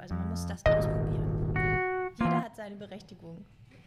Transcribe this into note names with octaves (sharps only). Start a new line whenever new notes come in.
F2
D#1 G#1 B2 D#5
F#4
E3 A#3 F4